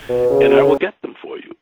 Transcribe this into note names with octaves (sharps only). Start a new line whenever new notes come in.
B2
C#3
C#3